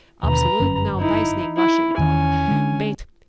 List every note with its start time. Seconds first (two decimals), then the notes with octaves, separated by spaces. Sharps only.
0.23 D#2 B2 D3 B4 A#5
0.60 G1 F#2 C#4
0.98 D#4 E4
1.57 E4
1.98 E2 D#3 C#4 G#5
2.48 D3 G#3